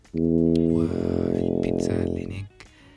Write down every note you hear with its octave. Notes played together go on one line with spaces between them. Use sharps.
E2
F1